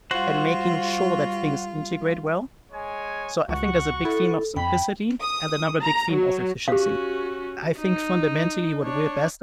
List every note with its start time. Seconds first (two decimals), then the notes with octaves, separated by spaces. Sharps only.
0.11 G3 F4 F#4 C5 F#5
2.72 G#3 C#5 G#5
3.49 C#2 F#4 F#5 C#6
4.05 E4 A4
4.56 F2 G5 B5
5.21 D#6
5.81 A#5
6.14 F#3
6.68 C#4 F#4 G4 F5
7.79 D#4
8.82 D4 C#5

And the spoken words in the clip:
and making sure that things integrate well so I think there's a big theme of simplicity and another big theme of efficiency. I think fundamentally what we're best